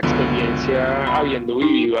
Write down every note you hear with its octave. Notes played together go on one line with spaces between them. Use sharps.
C#2 F#2 D3 B3 F4 F#4
B5
D4 D#4 G4